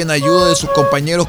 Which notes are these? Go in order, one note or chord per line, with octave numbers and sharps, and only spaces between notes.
C#5
C#5